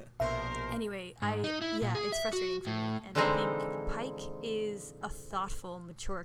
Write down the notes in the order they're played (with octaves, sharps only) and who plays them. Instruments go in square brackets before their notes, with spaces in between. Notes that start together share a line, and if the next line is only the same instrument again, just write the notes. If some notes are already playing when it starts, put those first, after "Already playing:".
[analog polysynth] A#1 B2 A#4 [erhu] C5 [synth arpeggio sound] E5
[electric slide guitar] G#2
D#4
E4
A#2
G#4
E5
F#4
A2
[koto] D3 E3 F3 G#3 C4 D#4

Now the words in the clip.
Anyway, I yeah, it's frustrating for me, and I think Pike is a thoughtful, mature